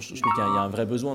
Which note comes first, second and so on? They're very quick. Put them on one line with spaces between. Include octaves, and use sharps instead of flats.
C#6 A#5 E6 D6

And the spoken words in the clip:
Je, trouve qu'il y, a- un vrai besoin.